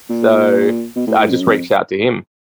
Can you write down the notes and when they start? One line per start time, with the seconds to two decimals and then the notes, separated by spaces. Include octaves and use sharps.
0.10 A#2
0.96 B2
1.07 A2
1.18 A2
1.29 F2
1.41 F#2
1.46 F2